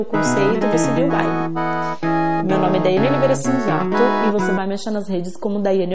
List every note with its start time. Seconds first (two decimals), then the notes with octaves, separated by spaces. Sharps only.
0.13 D#3 D#4 G#4 B4 E5
0.25 B2
0.36 C#3
0.48 F#3
0.55 A3
0.61 G#3 D#4 A4 D#5 G#5
0.72 E3
0.84 C#3
0.96 E3
1.08 B3 F#4 A4 D#5 G#5
1.55 B3 E4 A4 D#5 F#5
2.03 E3 C#4 G#4 D#5 G#5
2.49 D#3 A3 D#4 G#4
2.97 C#3 D#4 F#4 A4 E5 G#5
3.44 B2 F#4 A4 C#5 E5
3.68 D#3
3.80 F#3
3.91 G#3 D#4 F#4 B4 E5 G#5
4.38 F#3 E4 B4 F#5